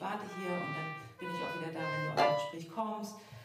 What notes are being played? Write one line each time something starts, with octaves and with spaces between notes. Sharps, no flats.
G4
B4
C5
D5 F5 A5 B5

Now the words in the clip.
warte hier und dann bin ich auch wieder da, wenn du aus dem Gespräch kommst.